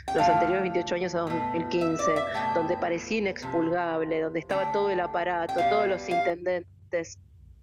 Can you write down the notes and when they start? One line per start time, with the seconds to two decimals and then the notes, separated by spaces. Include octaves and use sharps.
0.08 G5
0.18 D3 F3 A3 F5
1.27 B2 A3
1.81 E5
1.99 D5
2.16 E5
2.34 B2 A3 G5
3.42 C3 F3
4.50 D3 A3 G5
5.49 G5
5.58 B2 G3 F5
6.11 F5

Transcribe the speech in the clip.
los anteriores 28 años a 2015, donde parecía inexpulgable, donde estaba todo el aparato, todos los intendentes,